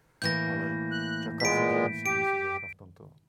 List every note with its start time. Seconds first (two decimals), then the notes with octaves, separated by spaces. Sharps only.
0.22 A2 E3 A#3 G6 A#6
0.91 F#6
1.40 A#2 G#3 B3 B6 D7
2.06 G4 D7